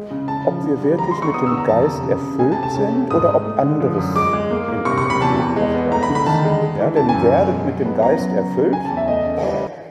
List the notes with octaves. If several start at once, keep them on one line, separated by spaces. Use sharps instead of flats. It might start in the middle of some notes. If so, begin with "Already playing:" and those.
Already playing: G#3
C#3
C#3 A5
F3
D3
G3
F3 A#5
C6
G#3
C#6
B3 D#6
E6
D3
A#5
F2 A5
C3
C#3
C#3
A3 G#5
A5
C3
A5
C#4 A5
A3
G#2 D#6
G#3
A3
D3
F3
F#2
G#3 D6
G#3
A#3
A#3
C3 C#6
C#6
C3
B5
E2 A5
E2
G#3
B3
A3 A#5
B5
D3
B5
D#3 A5
G#3
G#3
E3
C#3 A5
G#5
F#2
B2
G#3
F#3
B3
C#4 A#5
F#3
C#3
C#3
C#3 G#5
A5
E2
E5
A3 D#5
C#3
G3